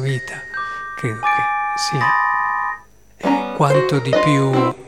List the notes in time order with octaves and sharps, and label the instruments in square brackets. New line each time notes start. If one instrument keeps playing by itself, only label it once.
[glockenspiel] A#6
D6 G6
G#5 D6 A6 D7
B5 C6 D#6 A6 A#6
[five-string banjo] G3 B3 C#4 A#5
F#4 C5
A#4
F4 B4 D#5
C4 E4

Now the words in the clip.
vita, credo che sia eh, quanto di più